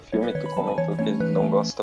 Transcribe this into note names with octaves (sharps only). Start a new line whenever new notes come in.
F#3 B3 C#5
B4
D#3 C#5
B5
F#3 B3 A5
G#5
E3 C#5
A3 C#4 C#5
E3 B4
A3 C#4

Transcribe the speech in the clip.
filme, tu comentou que não gosta